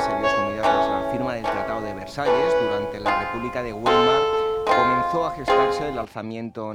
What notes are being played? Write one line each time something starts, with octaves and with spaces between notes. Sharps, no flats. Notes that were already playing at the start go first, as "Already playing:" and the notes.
Already playing: C3 E3 A3 C#4
C#5
C3 E3 A3 C#4
C3 E3 A3 C#4
C3 E3 A3 C#4 B4
G#3 C4 F4
G#3 C4 F4 A4
G#3 C4 F4
G#3 C4 F4 G#4